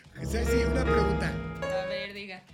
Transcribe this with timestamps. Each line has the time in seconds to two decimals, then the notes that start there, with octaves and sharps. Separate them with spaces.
0.18 G#1 C#2 E3
0.46 A#3
0.85 A#3 G#4
1.62 C#5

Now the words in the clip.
Ceci, una pregunta. A ver, diga.